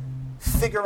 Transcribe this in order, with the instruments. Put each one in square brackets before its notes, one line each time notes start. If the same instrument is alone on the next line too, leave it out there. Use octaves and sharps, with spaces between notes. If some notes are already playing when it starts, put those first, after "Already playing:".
Already playing: [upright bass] C3
C3
C#3